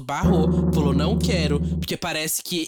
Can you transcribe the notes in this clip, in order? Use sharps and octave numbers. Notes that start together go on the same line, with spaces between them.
D#2 F3 F#3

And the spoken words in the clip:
barrou. Falou, não quero. Porque parece que